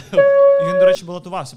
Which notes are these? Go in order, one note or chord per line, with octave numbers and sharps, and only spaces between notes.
C#5